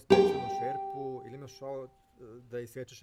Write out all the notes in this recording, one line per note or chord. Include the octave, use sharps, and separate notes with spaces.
G4 G5